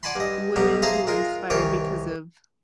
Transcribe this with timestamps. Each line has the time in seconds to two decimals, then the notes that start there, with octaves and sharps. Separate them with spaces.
0.03 D5 F#5 G#5 A5 B5 C6
0.16 G2 D#5
0.56 B1 G2 B2 D#4 G4
0.82 G#4 C5 E5 F5 A5 A#5
1.07 G#3 F4 A#4
1.50 C2 D#3 E3 C#5 G5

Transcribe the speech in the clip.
women who were inspired because of